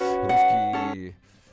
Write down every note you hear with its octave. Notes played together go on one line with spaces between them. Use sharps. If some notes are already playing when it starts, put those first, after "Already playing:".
Already playing: C#4 F#4 B4
F#5
C#4 A4